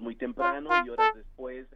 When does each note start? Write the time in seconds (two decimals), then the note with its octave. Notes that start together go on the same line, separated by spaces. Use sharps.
0.40 F4
0.70 F4
0.99 A4